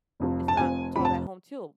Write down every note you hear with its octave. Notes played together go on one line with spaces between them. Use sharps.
F1 F2 F3
A5
F1 F2 F3 G#5
F1 F2 F3 B5
A5